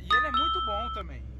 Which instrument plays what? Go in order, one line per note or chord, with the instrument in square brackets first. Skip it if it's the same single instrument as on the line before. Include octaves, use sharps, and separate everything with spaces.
[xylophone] D#6 A6
[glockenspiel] E6 G7